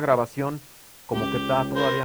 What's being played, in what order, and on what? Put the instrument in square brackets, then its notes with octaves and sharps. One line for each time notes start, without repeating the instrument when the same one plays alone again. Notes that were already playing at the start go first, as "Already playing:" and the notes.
[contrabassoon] C#2 [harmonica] G4
[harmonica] A#4 C5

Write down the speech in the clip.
grabación como que da todavía